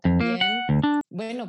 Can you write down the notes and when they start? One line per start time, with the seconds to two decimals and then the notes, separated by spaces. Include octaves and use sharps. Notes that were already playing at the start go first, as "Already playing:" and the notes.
0.05 F2
0.20 A#3
0.41 F#5
0.69 D2
0.83 D4